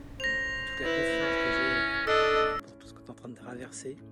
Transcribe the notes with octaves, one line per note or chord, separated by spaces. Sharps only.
C5 A#6 F7
E4 B4
C#4
D4 A4 D#5 E6